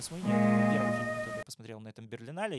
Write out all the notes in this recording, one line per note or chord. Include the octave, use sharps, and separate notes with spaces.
A#2 G#3 D#5